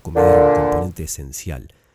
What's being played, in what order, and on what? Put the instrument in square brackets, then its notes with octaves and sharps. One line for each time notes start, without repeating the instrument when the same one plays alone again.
[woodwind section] A#2 D3